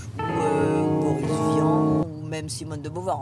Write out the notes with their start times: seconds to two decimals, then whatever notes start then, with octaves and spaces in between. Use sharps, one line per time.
0.19 A4
0.28 D#3 F#3 C#4 G#4
1.23 D#3 A3 C#4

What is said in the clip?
ou, Boris Vian ou même Simone de Beauvoir.